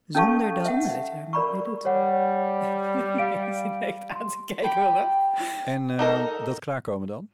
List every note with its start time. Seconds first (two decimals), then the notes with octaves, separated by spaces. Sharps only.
0.15 C#4 D#4 A4 F5 A5 C#6
0.65 E5 F#5
1.33 A#4 D5 B5 C#6
1.85 G3 C#5 F#5
3.18 F5 D7
4.15 C6
4.63 G4 G5 A5 B5
5.99 D#4 A4 A#4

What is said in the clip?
Zonder dat... Zonder dat je daar maar wat mee doet. ja, je zit me echt aan te kijken. Wat en uh, dat klaarkomen dan?